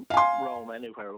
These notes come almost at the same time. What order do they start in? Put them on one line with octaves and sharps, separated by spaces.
F5 G#5 C6